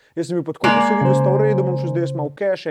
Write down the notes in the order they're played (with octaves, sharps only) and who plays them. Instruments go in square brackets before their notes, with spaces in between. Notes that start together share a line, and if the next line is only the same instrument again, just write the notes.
[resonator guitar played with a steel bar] G#3 A#3 D5
[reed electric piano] C#3 C5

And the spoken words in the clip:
Jaz sem bil tako, pa se vidi, da sta v redu, bom šel zdaj jaz malo v keše.